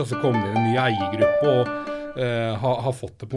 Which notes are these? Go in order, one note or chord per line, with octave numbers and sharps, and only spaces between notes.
D4
A4
G5
G5
D4
D5
D4
D4
D4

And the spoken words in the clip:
Og så kom det inn en ny eiergruppe og uh, har, har, fått det på